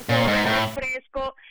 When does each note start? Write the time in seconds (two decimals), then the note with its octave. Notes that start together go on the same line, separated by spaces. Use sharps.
0.09 A#2
0.27 G#2
0.46 A2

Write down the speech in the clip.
un jugo verde fresco